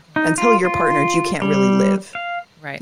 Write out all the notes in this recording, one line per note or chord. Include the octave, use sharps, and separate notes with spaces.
D#4
F4
F4
G3
F5